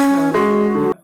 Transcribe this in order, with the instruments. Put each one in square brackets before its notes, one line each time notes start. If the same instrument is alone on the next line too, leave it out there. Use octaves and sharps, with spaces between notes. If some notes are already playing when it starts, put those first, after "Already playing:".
Already playing: [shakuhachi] C#4
[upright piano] G#3 [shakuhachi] F#4
[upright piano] D3